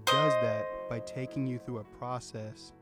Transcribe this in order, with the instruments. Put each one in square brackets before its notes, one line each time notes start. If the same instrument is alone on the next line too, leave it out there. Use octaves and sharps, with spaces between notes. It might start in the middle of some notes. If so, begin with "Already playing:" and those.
[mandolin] C5 D#5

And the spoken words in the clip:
does that by taking you through a process